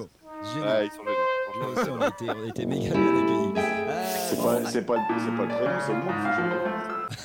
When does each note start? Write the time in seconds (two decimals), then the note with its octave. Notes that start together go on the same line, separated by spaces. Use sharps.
0.24 D#4
1.07 C5
2.55 F#1
2.94 G3 C#4 E4
3.23 A3
3.55 G#4 E5 G5
4.33 A#1
4.96 A5
5.09 A#2
5.36 G#4
5.50 D5
5.66 C#3
5.90 F4
6.09 G#2
6.25 F5
6.38 F3
6.51 C5
6.65 A3
6.90 E6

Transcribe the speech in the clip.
Ouais, ils sont géniaux. Là aussi, on a été, on a été méga bien accueillis. Euh, C'est bon, pas, c'est pas, le- c'est pas le prénom, c'est le nom qu'il faut changer.